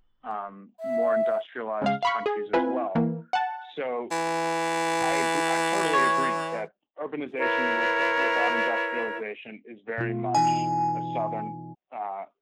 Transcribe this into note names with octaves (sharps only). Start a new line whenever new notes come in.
E5
C#3 G#3 F5
F5 B5 C#6
G#4
C4 E4 F4 B4 G#5
E3 A#3
F#5 A5
E3
C#5
E4 A#4 B4 C#5
B2 F4
E3 D#4 G#5